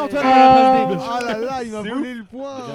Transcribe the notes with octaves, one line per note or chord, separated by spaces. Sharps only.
C4